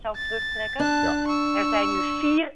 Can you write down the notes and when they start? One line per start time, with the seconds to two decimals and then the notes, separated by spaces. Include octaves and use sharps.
0.16 A6
0.80 D4 A5 F#6
1.28 C#6 E6